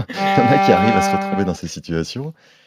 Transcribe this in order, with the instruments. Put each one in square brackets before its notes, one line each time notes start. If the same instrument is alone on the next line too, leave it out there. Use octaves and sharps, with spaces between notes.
[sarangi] G3